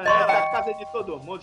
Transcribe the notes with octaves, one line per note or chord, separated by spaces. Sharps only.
D#5 C6 C#6
G5